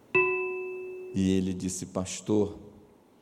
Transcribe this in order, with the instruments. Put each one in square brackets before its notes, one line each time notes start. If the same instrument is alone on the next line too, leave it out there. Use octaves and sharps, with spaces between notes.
[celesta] F#4 E7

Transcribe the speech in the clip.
E ele disse: Pastor,